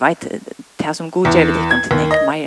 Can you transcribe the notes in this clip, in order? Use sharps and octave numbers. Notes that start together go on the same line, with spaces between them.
E2
G#6
D#2
D#5